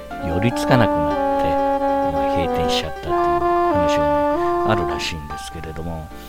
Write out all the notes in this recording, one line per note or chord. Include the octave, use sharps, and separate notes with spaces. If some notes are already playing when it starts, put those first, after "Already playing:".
C#4
D4
C#4
C#4
C#4
B3
F4
F4
D4
F4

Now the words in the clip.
寄りつかなくなって、まあ、閉店しちゃったっていう話がねあるらしいんですけれども、